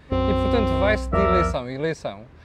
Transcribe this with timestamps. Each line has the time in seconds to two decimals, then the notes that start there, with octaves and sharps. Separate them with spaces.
0.12 B1 F#2 C4
1.13 E2 F3 A#4 D5 E5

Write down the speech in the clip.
E, portanto, vai-se de eleição em eleição